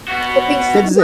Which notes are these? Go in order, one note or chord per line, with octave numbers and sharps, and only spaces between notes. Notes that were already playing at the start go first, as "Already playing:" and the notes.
B3 F#4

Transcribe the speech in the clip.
Estou pensando Quer dizer,